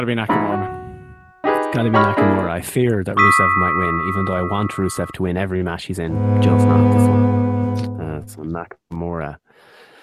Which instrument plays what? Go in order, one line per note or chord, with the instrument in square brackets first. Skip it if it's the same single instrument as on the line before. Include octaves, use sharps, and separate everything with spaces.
[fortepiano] A1 G#2 E4
F#4
D#4 G4 G#4 B4
G4 C#5 D#5 B5 C#6 F6
A#3 D4 E4 G#4
[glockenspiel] C#6 D#6 E6 B6 D#7
[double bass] G#2 B3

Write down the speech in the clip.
to be Nakamura. It's got to be Nakamura. I fear that Rusev might win, even though I want Rusev to win every match he's in, just not this one. uh, so Nakamura.